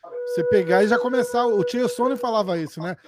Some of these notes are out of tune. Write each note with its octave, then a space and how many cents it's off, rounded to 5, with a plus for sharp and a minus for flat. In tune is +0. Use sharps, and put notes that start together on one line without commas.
B4 -20